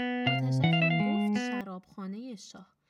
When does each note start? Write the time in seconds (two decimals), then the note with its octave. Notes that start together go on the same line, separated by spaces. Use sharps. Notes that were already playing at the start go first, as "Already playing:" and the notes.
Already playing: B3
0.26 C3 F5
0.64 E3 F#5
0.73 F5
0.82 E5
0.90 F5
1.00 G#3
1.36 B3